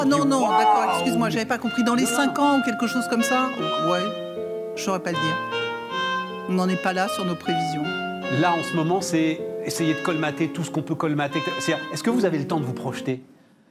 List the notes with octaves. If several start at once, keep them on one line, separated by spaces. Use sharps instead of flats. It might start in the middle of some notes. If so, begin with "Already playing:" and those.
Already playing: C#3 A3
D#4
A3 F#5
F2 F5
C3
D#3 F5
C#4 F5
C3 F5
F3 F5
A#3 C#5
F#4 D#5
F3
A3
D#4
A#2 C5
A#2 A#4
F#3 C5
A3
C4 C#5
F2 D#5
C#3 F#5
F#3 F5
C4 C#5
C3
F3
A3
C#3 C#5
C#3
F3
C4
C#4 C5
D#3
F#3
A#3
C4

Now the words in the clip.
Ah non, non, d'accord, excuse-moi, j'avais pas compris. Dans les 5 ans ou quelque chose comme ça Ouais, je saurais pas le dire. On n'en est pas là sur nos prévisions. Là, en ce moment, c'est essayer de colmater tout ce qu'on peut colmater. Est-ce que vous avez le temps de vous projeter?